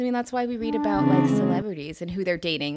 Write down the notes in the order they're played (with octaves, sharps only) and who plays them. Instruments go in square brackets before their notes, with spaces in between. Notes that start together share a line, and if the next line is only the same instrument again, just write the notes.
[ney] D4
[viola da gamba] C#3 E3 C4
[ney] G#3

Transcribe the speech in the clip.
I mean, that's why we read about like celebrities and who they're dating.